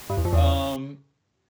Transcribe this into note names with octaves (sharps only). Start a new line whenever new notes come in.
G2
E2
F2
E2